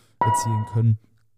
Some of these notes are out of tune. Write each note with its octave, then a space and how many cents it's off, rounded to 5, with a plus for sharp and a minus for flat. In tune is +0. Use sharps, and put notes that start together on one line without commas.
B5 -35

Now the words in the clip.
erzielen können.